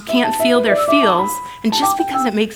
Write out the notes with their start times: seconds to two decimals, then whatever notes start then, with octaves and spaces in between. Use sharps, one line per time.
0.08 E5
0.24 A5
0.40 E5
0.56 B4
0.66 E5
0.71 D5
0.78 E6
0.87 E5 D6
1.03 A5
1.19 B5
1.72 A5
1.82 G5 D6
1.99 G5
2.14 G5 E6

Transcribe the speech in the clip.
can't feel their feels, and just because it makes